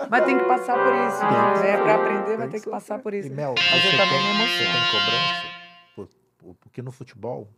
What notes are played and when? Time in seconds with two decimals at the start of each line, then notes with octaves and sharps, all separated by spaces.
0.13 F#3 F4 F#4 B4
0.72 C#3 G3 B3 G4 B4 C5
1.19 G3 G#3
1.70 F3 G#3 A#3 C4 G4
3.57 F4 C5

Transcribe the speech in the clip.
mas tem que passar por isso. Tem que né? sofrer, Pra aprender, vai tem ter que que passar por isso. E Mel, Mas eu você também tem, me emociono. Você tem cobrança? Por- por- porque no futebol.